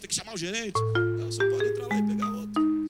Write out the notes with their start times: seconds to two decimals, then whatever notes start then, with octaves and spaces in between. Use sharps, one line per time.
0.75 A2
0.95 F4
1.40 G4
1.60 G#4
1.91 G#3
2.22 D#6
2.56 D#4